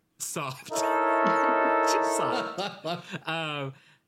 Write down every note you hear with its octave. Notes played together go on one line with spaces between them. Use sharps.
D#4 E4 A4 A#4 C#5 E5